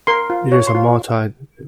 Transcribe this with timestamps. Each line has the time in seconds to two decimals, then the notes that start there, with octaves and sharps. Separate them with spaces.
0.07 A#4 C6
0.30 F4
0.52 C#5
0.67 C6
0.75 F4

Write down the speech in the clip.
there's a multi